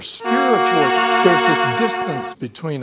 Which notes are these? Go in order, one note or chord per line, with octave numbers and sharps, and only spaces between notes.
A#3 F#4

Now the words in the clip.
spiritually, there's this distance between